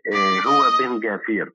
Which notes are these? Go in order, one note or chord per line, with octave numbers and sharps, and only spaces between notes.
D5
D#5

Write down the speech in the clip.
آه، هو بن جافير.